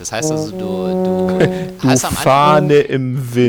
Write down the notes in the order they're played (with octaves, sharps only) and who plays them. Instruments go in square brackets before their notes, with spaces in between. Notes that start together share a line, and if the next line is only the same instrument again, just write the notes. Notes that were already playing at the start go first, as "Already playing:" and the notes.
[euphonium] D#3
F#3
F#3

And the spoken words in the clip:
Das heißt also, du, du, du hast am Fahne im Wind.